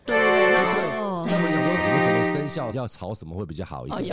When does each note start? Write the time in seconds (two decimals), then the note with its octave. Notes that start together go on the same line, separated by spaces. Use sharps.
0.11 F#4 A4 C5 D5
1.27 F3 D#4 G4